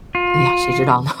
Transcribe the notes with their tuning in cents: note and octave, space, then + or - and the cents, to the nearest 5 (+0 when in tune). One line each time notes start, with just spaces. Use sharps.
F4 +25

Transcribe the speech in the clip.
哎呀，谁知道呢？